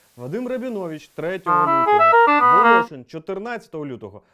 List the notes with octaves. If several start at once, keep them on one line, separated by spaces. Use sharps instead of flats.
F3
E4
G#4
E5
A#4
D4
B3
A#3